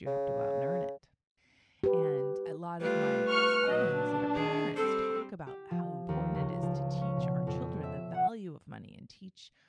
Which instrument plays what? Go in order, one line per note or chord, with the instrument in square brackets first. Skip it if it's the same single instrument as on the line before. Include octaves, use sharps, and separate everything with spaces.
[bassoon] C#3
[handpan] G4 B4
[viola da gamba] G3 A3 F4 [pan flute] B4
[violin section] C#6 F6 C#7
[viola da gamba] A#2 F#3 [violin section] D#5
[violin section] D4
[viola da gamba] D#3 G#4
[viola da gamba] G3 C4 C5 [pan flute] A4
[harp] G4
F3
D#2
C#2
F3
C#4
B2
F2
E5
F#5